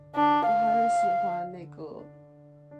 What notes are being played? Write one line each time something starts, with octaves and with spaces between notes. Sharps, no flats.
D4
F5